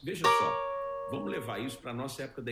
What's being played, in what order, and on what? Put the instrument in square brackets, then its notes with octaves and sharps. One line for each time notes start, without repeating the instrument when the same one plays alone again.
[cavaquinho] A#4 C#5 D6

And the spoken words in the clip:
veja só, vamos levar isso para a nossa época da